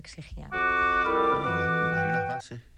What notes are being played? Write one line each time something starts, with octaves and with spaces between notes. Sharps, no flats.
F2 F#4 D6
G3 E4 A4 A#4
E3 F#4
G5